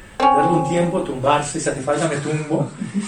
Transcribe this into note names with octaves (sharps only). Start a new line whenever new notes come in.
C4 C#4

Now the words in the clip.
darle un tiempo, tumbarse, si hace falta me tumbo,